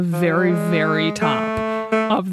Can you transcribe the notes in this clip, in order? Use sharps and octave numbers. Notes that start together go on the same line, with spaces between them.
F3
F#3
G3
G#3
A3
A3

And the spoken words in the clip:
very very top of